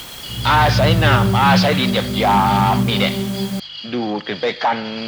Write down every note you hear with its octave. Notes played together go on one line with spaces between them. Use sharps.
B1 A2
F#3
G3
F#3
C#2 B2 G3